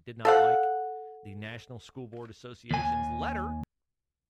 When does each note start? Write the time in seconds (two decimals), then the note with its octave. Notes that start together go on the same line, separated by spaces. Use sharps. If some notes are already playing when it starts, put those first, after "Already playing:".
0.25 A4 F5 F#5
2.71 D#2 G#5